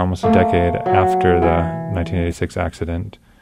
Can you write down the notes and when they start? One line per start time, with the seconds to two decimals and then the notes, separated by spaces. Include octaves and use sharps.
0.23 A3 A#3
0.86 F#3
1.42 E3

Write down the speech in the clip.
almost a decade after the 1986 accident.